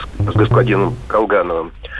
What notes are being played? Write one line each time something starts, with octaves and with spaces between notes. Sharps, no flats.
G#2
A2
B2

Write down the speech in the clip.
с господином Колгановым.